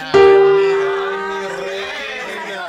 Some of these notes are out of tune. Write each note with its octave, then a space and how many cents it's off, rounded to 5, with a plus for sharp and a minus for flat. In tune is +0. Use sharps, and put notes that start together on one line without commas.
G4 +0 A#4 +0